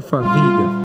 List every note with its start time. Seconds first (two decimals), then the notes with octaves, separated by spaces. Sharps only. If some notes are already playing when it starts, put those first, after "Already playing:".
0.23 A#2 G3 C#4 F4